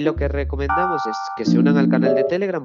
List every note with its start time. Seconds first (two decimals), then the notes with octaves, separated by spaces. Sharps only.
0.05 E4
0.16 D2
0.69 G5 A5 A#5 D6 F6 F#6
1.45 F3 A#3 D4 D#4
2.04 G4 G#4 C#5 D5 E5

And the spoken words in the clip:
lo que recomendamos es que se unan al canal de Telegram